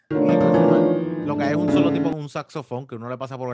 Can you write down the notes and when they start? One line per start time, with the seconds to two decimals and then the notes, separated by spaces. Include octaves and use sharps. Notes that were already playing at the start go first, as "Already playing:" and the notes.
0.11 D#3
0.14 D3 A3 D4 F4 A#4 C#5
0.29 F3
0.41 F3
0.54 E3
0.68 D#3
1.20 G#2 E3 A3 D4
1.68 C#3
1.72 D3